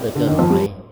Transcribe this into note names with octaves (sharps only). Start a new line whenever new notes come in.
D3
D#3
F3
G3